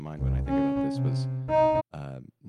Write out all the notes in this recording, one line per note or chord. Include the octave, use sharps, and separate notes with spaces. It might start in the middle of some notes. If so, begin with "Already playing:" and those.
C2
C#4
C3
D#4